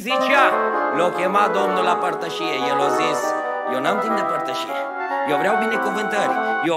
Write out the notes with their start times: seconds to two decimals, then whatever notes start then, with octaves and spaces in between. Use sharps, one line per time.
0.10 C4 D5
0.20 D#5
0.31 D#4 F#4 D5
0.41 C#5
0.51 A3 C5
0.72 D4 F4 G#4
0.93 A3
1.14 D4 F4 G#4
1.35 A3 B4
1.45 B4
1.55 D4 F#4 A#4
1.67 A4
1.77 A3 G#4
1.98 D4 F#4
2.18 B3
2.39 D#4 F#4
2.60 B3 G#4
2.70 G#4
2.80 F#4 A4
2.85 D#4
2.91 A4
3.01 B3 D5
3.22 D#4 G4
3.43 B3
3.64 D#4 G4
3.85 B3 F5
3.97 E5
4.06 E4 G4 D#5
4.22 B3 E5
4.48 E4 G4
4.68 C#4 F5
4.89 F#4
5.00 A5
5.10 C#4 A#5
5.31 F#4 F#5
5.48 G5
5.52 A3 F#5
5.72 C4 E4 G4
5.93 A3
6.14 C4 E4 G4
6.30 G5
6.35 A3 F#5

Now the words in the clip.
zicea, l-a chemat Domnul la părtășie. El a zis, eu n-am timp de părtășie. Eu vreau binecuvântări, eu